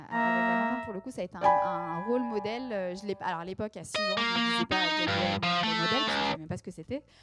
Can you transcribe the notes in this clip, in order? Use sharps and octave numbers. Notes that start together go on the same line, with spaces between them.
A#3 E5 A#5
D5 G5 G#5 B5
D#5
A#3
A#3
D#4
G2
F3
A3
C#2